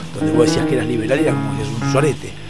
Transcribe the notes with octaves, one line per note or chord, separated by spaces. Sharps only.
D#3
D#3
E3
D#3
D#3
C#3
C#3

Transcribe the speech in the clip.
donde vos decías que eras liberal y era como que eras un sorete.